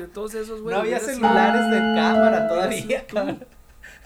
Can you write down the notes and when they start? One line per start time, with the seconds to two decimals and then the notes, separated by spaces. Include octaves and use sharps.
1.23 A3 A4 F5 G#5 A#5 F#6
2.14 E5